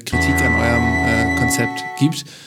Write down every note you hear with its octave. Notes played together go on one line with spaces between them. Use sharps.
E2 C#4 F#4 A4 C#6 B6